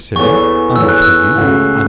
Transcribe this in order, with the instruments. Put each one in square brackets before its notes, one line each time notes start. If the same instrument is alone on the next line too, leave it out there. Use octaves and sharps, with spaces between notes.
[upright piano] E2 E3 B3 A4 C#5 [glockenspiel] C#6
[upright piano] E2 E3 B3 A4 C#5 [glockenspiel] E6
[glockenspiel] F#6
E6
[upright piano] C#2 C#3 A3 C#4 F#4